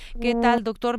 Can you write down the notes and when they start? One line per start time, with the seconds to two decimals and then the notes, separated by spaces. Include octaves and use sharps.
0.18 A#3